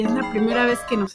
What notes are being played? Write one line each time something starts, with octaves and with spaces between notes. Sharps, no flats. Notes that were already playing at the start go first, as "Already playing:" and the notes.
F#3 A#3 D#4
G5 B5 C7
G#4
D5 D#5 F5 E6
D6 E6 G#6 B6
C6 D#6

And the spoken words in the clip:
es la primera vez que nos